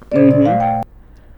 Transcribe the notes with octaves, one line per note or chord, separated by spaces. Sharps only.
D5
A#2 C5
D5
A3 F5
G5